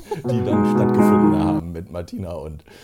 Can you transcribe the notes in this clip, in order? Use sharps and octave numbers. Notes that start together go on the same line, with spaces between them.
B2
G#3 D#4
B2
G#3 D#4
D#3